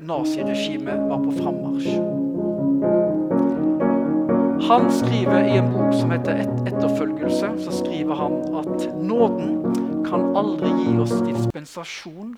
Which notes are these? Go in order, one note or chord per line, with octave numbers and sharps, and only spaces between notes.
D#3
G#3 C#4
D#3
G#3 C#4
C#3
F3 G#3
C#3
F3 G#3
C#3
F3 G#3
C#3
F3 G#3
D#3
F#3 A#3 C#4
D#3
F#3 A#3 C#4
D#3
F#3 A#3 C#4
D#3
F#3 A#3 C#4
B2
G#3 C#4
B2
G#3 C#4
B2
G#3 C#4
B2
G#3 C#4
D#3
F#3 B3 D#4
D#3
F#3 B3 D#4
D#3
F#3 B3 D#4
D#3
F#3 B3 D#4
D#3
F#3 A#3 C#4
D#3
F#3 A#3 C#4
D#3
F#3 A#3 C#4
D#3
F#3 A#3 C#4
A#2
F#3 A#3
A#2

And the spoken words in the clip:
naziregimet var på frammarsj. Han skriver I en bok som heter Et 'Etterfølgelse', så skriver han at nåden kan aldri gi oss dispensasjon